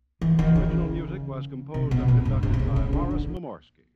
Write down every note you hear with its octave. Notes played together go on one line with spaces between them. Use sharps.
E3
D#3
C#3
C3
B2
A#2
G2
C3
C3
C#3
C#3
D3
D#3